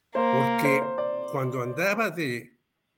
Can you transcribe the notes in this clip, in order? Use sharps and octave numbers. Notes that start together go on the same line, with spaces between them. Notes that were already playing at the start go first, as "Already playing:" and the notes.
A#3 C5
C5
C5
D5